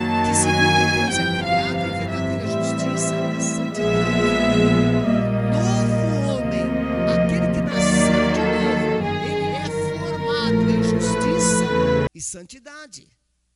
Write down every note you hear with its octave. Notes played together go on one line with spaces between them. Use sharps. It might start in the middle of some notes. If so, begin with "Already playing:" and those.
Already playing: F#2 D#3 F#3 A#3 A5
G#5
G1 F2 C3 E3 G5
F5
F5
E5
A2 E3 G3 C4 E5
A#1 A#2 F3 G#3 B3 E5
A#1 A#2 G3 A#3 D#5
D2 C3 F3 A#3 D#5
D#2 D#3 F#3 A#3 D5
A4
G1 F#2 D#3 G#4
A#4
A#1 A2 F3 A3
B4
E2 C#3 E3 A3 C4